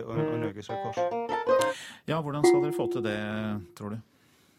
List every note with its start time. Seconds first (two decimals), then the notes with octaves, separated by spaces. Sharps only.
0.14 D#3
0.69 G3
0.97 F3
1.11 A#3
1.29 A4 A#4 E5 A5
1.46 B4 C5 D#5
1.58 G#2 C#3 D#4 C5
2.43 E4 F4 F#5